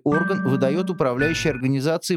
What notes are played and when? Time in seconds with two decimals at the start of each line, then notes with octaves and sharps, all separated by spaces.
0.12 F#3 G#3 D6 G6
1.19 G#1 A#2 F#6 A6 D#7